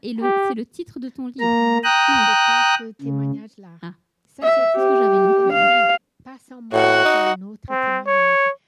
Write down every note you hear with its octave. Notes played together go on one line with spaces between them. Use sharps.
G4
A#3 A#5
G5 A#5 D#6 F#6
C#3
E5
G4
F5
A2 F#4 F#5
D#4
C4
C#5